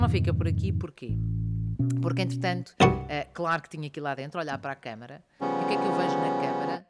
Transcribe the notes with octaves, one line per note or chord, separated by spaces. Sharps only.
F2 G#2 B2 D#3
A1
B2 C#4
C2 G2 F#4
C#3 F3 G3 B3 C#4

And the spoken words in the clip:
não fica por aqui porquê? Porque, entretanto, é, claro que tinha ir lá dentro olhar para a câmara, e o que é que eu vejo na câmara?